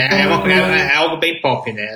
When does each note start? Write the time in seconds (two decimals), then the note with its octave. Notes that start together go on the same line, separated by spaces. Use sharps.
0.11 D2 C#3 F3 G3
0.46 F#3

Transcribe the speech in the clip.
É, é uma- é- é algo bem pop, né?